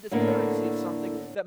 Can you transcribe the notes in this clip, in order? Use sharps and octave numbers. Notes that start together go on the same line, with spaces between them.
A2 D3 A#3 B3